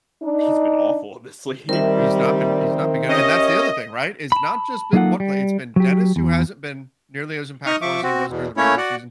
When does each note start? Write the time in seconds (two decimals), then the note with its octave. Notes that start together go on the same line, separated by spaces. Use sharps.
0.23 D4 D#4
1.69 D#3 G3 C4 A#4 E5
3.08 C#4 G4 C#5 D#5
4.32 A5 B5
4.93 F#3 A#3 D#4 F4 A4 F#5
5.20 G3
5.76 F#3 G4
6.16 E2
7.66 D#4 D#5 C#6 D#6 F6
7.82 F3 E5 C#6 D6
8.03 C4 F#4
8.29 E2 B2
8.57 A3 A#3 C#4 E4 C#5
8.77 F#4 D5 F#5